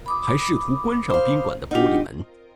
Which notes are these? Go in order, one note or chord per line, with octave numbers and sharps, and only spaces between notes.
B5 D6 D#6
C5 F5
D4 D#4 F4 G4 F#5